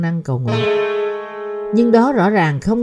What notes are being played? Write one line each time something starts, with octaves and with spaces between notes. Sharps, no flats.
G#3 A3